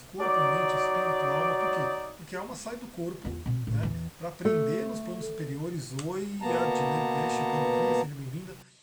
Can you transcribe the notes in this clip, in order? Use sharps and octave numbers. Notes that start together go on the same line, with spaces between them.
F#3 D#4 D5
E2 F4
B2 C4
A1
E2 E3
A3
B2 A#3 B3 A5 A#5